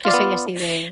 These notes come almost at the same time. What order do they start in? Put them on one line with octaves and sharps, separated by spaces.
F4 D5 F5 B3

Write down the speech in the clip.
que soy así de...